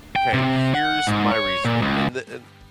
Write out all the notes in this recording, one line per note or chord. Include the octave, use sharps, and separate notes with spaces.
G5
C3
F#5
G#2
C#5
A#2
C#2